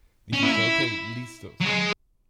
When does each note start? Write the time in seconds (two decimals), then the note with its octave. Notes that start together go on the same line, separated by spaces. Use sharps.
0.33 C#4
0.43 E4
1.60 F#3
1.65 G#3